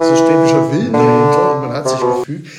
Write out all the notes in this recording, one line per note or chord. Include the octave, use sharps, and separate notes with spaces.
E3
D3
C3
B2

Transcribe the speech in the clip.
systemischer Willen mhm. dahinter und man hat sich gefühlt.